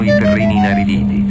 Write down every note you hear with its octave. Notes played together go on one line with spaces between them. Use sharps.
D5
D#5
E5
F#5
F5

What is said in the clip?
i terreni inariditi,